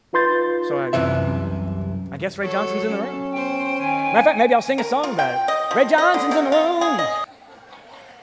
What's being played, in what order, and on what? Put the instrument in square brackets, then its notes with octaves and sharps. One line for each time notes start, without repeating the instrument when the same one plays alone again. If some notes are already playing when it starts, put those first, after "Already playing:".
[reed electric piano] D#4 F4 B4 C6 G6 A6
[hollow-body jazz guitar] C2 F#2 C3 E3 E5
[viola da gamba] F#3 A4 [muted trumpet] C#5
[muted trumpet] C#4
[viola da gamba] B3 C5 [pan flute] G5
[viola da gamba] D#3 [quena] G#5
[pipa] A#4
F4
G5
D#5
F3
D#5
D3
C3
F4
G#4
D#5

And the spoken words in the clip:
So I, I guess Ray Johnson's in the room. Matter of fact, maybe I'll sing a song about it. Ray Johnson's in the room.